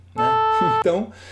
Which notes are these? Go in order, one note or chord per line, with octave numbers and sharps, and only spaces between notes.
A4